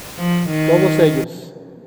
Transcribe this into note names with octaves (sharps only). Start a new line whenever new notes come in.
F3
D#3